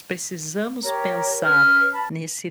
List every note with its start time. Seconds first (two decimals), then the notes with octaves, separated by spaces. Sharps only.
0.83 G4 A#4 C#5 A#5
1.44 C#4 B4 F6
1.92 A5 B5